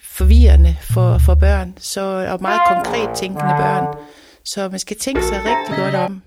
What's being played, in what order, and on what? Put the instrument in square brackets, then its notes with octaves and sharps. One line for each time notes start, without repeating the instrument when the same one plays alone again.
[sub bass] C#2
A#2
D2
[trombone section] F4
A#1
D3
[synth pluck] A#1 F#4 A#4 [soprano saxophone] A4
[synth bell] D4 A#5 [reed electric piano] G4 C5 E5 [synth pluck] A#6
[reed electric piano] C#3 [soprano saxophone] D#5 [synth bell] E6 G#6 B6
[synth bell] D5 G5 A5